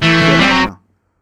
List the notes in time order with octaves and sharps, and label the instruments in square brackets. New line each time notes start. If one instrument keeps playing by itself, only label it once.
[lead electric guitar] E3 [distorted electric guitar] A3
[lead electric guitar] E3
[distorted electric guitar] G3 [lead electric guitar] C4
[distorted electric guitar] F#3